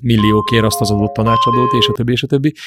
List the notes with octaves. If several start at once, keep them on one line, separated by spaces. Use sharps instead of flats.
C6
G#4
F5
C#5
C6
G#4